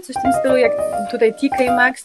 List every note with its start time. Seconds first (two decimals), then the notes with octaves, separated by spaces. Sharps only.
0.16 G5
0.25 F5
0.34 D#5
0.49 D5
0.64 D5
0.78 D#5
0.93 F5
1.52 G5
1.67 F5